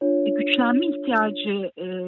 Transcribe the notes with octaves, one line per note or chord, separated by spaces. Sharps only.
D4 F4 C#5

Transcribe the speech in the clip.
güçlenme ihtiyacı e,